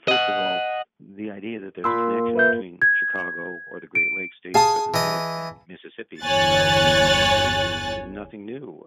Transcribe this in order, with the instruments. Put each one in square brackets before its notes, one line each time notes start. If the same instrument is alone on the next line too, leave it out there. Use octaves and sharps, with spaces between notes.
[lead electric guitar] D#5 F#5
[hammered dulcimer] A#2 B5 [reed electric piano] C6 E6
[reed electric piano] B4 E5 G6
[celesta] G#6
D7
[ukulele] G#4 F5 A5 [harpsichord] G#5 D#6
[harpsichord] E3 D#5
[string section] G1 E2 C#5 G#5 F#6 A6